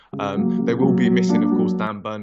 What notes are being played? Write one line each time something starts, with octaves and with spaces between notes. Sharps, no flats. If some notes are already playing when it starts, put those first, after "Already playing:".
C#3
F#3 A#3
C#3
F#3 A#3
F#3
A#3 D4
F#3